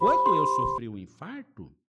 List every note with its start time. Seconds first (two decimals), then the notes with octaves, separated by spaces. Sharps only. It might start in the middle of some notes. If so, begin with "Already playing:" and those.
Already playing: G4 C5 B5
0.26 G4 C6